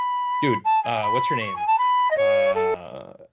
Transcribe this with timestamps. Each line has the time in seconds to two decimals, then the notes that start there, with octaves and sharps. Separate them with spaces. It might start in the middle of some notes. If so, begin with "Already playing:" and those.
Already playing: B5
0.64 A5
0.83 G#5
1.02 B5
1.41 C#6
1.56 G#5
1.67 A5
1.78 B5
2.10 D#5
2.17 C#5
2.54 A4